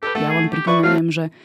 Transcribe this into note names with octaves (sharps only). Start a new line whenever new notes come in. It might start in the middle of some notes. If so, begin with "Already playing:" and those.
G4 A4 B4
A3 A4 F#5
G#4
G4
E4 B4 D5 C#6
F#3 A3 C4 F5